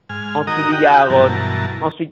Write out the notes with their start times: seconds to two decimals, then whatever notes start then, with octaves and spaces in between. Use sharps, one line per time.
0.09 G#2 G#5 F6
0.47 D#3 F#4 A#4 D#5 A#5 D#6
0.72 F#4 G4 F#5 G5
1.10 G2 B2 E3 F#3 A#4 A5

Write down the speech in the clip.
Ensuite, il y a Aaron. Ensuite,